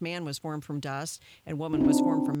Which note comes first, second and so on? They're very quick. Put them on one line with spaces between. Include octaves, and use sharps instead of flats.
D#4 F4 C4 D4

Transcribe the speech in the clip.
man was formed from dust, and woman was formed from